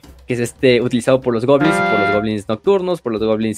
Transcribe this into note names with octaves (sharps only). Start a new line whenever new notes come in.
F3 G3 F5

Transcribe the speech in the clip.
que es este utilizado por los goblins y por los goblins nocturnos, por los goblins